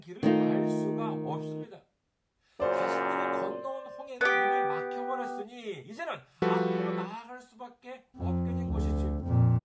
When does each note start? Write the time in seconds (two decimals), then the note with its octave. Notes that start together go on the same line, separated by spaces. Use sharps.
0.23 D#3 A3 D#4 F4
2.60 F#2 A#2 C#3 C5 D5
4.21 B3 G4
6.42 F3 G3 F#4 A4 B4
8.16 F2
8.67 D2
9.24 F2 A#2